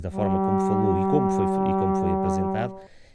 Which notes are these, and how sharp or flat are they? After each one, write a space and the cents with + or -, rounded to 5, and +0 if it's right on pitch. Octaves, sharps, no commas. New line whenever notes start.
G3 -35